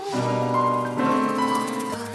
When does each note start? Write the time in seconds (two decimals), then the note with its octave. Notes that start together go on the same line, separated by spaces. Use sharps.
0.12 B2 G3 D4
0.54 C6
0.97 D3 A3 C4
1.38 B5